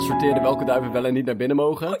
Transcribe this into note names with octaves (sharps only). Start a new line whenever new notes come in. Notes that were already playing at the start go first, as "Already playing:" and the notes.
Already playing: E2 B2 C#4 B5
G#5
E5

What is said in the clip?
sorteren welke duiven wel en niet naar binnen mogen.